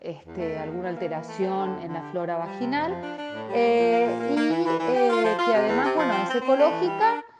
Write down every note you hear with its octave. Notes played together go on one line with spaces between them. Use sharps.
E2
A3
E2
A#3
E3
A#3
E3
A3
C4
D3
F2
D3
G4
F3
F3
G3
C3
F2
F3
D4
D4
A2
G3
A2
F3
A#3
A#2
A#3
A#3
E3
E3
E3
G4
F4
F3
F4
C3
E2
C3
F3
C4
C4
C4
A3
E3
G3
D4